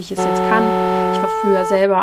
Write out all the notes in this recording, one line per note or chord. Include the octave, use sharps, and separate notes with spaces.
F#3 A4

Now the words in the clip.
ich es jetzt kann. Ich war früher selber